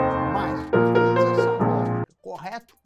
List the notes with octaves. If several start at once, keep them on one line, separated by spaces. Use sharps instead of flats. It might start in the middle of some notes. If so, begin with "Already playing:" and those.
Already playing: F1 D#2 D#3 C4 D#4 C5
A#2 F3 A#3 A#4
A#4
C5
A#4
A#1 A#2 F3 G#3 C4